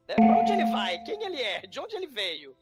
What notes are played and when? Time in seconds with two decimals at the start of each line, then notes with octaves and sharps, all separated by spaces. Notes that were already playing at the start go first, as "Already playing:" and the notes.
0.18 A3 F5 F#5